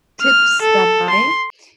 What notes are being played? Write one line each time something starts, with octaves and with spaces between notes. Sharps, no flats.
F6
A4
C6